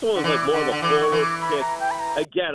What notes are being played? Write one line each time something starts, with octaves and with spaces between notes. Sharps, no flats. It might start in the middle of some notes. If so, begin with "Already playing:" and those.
D3
E3 D6
D3
D3
E3 D6
C#6
E3
D6
B5
A#5
G5
B5
A#5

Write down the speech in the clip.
one was like more of a forwards kick. Again,